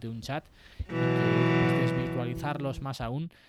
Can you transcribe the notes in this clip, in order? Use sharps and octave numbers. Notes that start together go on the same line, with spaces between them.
B2 E3 F#3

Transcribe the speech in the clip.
de un chat y que, oye, pues desvirtualizarlos más aún